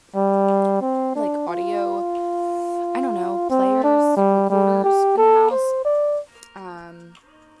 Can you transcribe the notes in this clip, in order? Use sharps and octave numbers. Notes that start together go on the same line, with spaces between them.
G3
C4
D4
F4
C4
D4
G3
G3
G4
A4
C5
D5